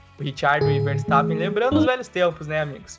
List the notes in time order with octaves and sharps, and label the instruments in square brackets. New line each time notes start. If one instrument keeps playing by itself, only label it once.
[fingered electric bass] A2 D3 [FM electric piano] G#4
[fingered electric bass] E3 A3
[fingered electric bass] G2 [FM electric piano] D4 D#4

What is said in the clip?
O Richard e Verstappen, lembrando os velhos tempos, né, amigos?